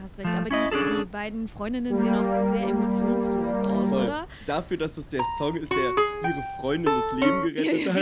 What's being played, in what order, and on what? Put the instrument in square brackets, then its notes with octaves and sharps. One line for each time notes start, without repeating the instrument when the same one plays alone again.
[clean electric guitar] F3 A3
C#4 E4 D#5
C#4 D4 F4 G#4 A4
[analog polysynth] G3 A#3
[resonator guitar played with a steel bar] A#5
F#4
G#4
G5
A4
C#4